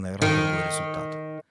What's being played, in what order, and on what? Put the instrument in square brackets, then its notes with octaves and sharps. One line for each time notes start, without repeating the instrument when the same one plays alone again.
[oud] D#3